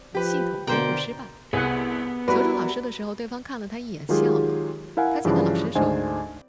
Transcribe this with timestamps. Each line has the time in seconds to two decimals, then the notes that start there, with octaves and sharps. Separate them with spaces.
0.15 F3 G4 B4
0.67 B2 D3 A#3 A#4 C5 G5
1.53 C2 B3 G#4 F#5
2.28 G3 E4 F#4 A#4 B4
4.09 D#3 F#3 G#3 F4 G4 G#4
4.97 E4 A#4 F5 F#5 G#5
5.25 G2 C#3 E3 F3 D4
5.75 D2 G#2 D4 C5 D#5 G#5